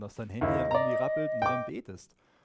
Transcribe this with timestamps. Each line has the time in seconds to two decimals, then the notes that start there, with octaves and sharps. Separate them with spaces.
0.41 D#2 E4 D#5
0.71 D5 A#5
1.42 G5 D6